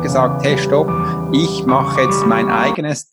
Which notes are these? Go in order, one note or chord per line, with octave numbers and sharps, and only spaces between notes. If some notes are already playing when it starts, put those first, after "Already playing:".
Already playing: E2 B3 D6
C#3
G3
E2 D6
G3
C#3 C#6
D6
G3
C#6
A#3 C#6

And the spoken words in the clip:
gesagt, hey, stopp, ich mache jetzt mein eigenes